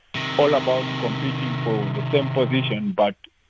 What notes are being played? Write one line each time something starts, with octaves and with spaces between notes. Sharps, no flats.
C3 D#3